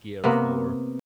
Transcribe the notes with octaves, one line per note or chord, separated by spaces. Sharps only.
C3 A#3 B3